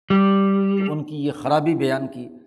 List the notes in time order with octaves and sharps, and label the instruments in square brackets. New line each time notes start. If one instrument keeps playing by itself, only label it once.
[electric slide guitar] G3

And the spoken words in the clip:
تو ان کی یہ خرابی بیان کی